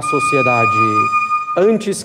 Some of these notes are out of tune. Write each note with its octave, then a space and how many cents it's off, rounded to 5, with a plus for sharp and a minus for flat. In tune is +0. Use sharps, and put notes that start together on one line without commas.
D#6 -30